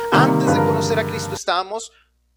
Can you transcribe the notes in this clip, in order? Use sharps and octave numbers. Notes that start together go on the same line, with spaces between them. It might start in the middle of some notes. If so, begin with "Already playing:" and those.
Already playing: A#4
C3 D#3 G3 A#3
G2 D3 F3 G#3 B4
A#4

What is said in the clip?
Antes de conocer a Cristo estábamos